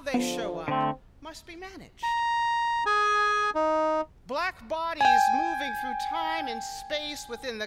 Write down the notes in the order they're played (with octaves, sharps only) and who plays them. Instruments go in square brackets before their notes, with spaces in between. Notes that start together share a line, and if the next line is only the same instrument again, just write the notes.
[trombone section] D3 F3 [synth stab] B3
[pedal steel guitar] D3 A3 [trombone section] C4
[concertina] A#5
G#4 G#5
D#4
[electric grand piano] G5 G#5